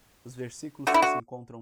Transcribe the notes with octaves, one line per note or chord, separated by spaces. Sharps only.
D3 A3 F#4
E4
F#4